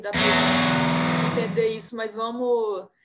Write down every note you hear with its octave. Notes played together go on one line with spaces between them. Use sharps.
E2 F#3